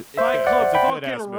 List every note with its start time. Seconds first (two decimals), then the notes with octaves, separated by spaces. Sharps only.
0.17 C5 E5
0.47 D5 F#5
0.75 G5 B5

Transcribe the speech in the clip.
It- it's Fight good. Club it's a fucking good-ass movie.